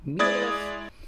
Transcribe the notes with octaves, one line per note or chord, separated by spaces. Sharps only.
G#3 E4 D5 D#6 G#6 A6